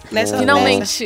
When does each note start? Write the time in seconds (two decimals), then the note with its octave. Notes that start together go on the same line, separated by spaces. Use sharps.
0.16 G#2
0.47 G2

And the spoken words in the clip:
Nessa, Finalmente.